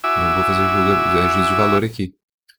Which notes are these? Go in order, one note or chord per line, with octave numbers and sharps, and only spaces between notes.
E4 F#4 E5 G#5 D6 E6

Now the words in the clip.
Não vou fazer julga, é, juízo de valor aqui.